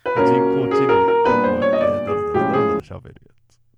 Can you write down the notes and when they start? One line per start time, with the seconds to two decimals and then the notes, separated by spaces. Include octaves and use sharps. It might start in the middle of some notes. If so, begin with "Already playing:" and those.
0.06 B4
0.17 A#2 F#3 A#3 C#4 A#4
0.71 G#4
0.89 A#4
1.08 A#4
1.25 A#2 G3 B3 D4 B4
1.44 C5
1.62 C#5
1.73 D#5
1.81 D5
2.07 G#4
2.34 A2 F3 G#3 C#4 G4
2.53 G#4